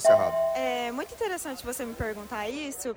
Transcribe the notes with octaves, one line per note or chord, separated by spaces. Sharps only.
E5 G5 C6